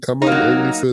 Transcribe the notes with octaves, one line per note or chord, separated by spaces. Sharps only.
F#3 A#3 D#4